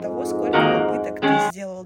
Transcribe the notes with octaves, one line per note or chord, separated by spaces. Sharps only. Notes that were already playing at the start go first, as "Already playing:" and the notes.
Already playing: F2 G#2
D#3 A#3 D#4 F#4 A#4
D#3 G#3 C#4 G#4